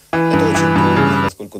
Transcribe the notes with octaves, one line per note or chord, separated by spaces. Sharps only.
E3
G2
E3
G2
C#3